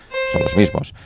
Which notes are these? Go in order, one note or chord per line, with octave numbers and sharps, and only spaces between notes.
C5